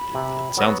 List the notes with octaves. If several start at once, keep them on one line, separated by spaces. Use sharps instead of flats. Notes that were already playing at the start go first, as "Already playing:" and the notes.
Already playing: B5
C3
F#3 B3 F#4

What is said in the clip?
it, it sounds